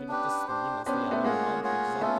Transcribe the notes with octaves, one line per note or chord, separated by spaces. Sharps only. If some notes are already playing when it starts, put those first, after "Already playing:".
Already playing: B3 C#4
D4 G4 B4
D4 G4 C5
B3 C#4 D4 G4 C5
A3 B3
G#3 A#3 F4 G#4 C#5 F#5
F4 G#4 C#5 F#5
A3 B3 C#4 F4 A4